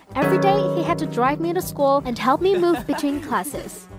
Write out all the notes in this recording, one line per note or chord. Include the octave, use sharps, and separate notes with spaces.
D#3 F#3 C#4 E4 G#4 B4